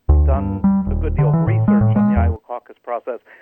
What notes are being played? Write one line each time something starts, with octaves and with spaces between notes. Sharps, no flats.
D2
G2
G3
D#1
D3
E3
A2
G#3
A2
G#3
E2